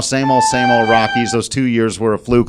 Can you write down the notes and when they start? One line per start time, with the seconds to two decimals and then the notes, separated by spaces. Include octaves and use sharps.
0.22 A5
0.54 G5
0.84 G5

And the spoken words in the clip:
Same old same old rockies. Those two years were a fluke.